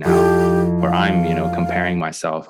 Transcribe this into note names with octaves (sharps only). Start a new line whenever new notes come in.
F2 F3 E4 G4
F5